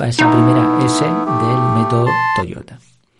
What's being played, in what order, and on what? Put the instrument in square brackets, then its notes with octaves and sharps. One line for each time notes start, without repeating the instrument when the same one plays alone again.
[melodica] A3 B3 E4 [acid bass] D#4
[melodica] A3 G4
A5 C6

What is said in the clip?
a esa primera S del método Toyota.